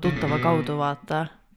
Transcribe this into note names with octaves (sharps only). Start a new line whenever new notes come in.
C#3
A2
B2